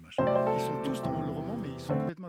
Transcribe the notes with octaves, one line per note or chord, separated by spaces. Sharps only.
C2 C3 F#3 A3 C5
D5
C5
A4
E2 C3 G3
D3 A3 C4